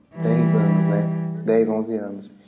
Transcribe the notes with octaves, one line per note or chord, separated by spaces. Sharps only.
E3 G3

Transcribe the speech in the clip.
10 anos, né? 10, 11 anos.